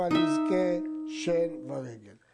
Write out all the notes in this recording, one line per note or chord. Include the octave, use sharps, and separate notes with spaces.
D#4 E5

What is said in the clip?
על נזקי שן ורגל.